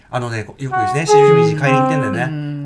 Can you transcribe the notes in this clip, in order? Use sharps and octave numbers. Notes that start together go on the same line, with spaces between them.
F#4
G#4
C4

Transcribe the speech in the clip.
あのねよくねしじみじ買いに行ってんだよね、うん。